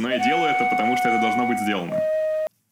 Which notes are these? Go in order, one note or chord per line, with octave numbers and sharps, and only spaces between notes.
D#5
F#5
D#5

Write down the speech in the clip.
но я делаю это, потому что это должно быть сделано.